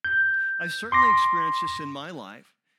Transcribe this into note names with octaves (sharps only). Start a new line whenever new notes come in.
G6
C6 D6 A#6